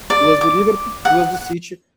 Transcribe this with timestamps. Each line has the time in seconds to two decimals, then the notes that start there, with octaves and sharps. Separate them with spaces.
0.10 D5
0.41 D6
1.05 F#5